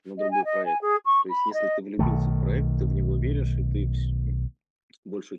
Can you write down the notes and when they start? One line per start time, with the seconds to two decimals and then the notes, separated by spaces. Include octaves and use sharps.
0.18 D#5
0.31 G#5
0.45 D#5
0.66 G#5
0.82 G#4
1.06 C#6
1.30 B5
1.53 D#5
1.99 B1 D#3 A3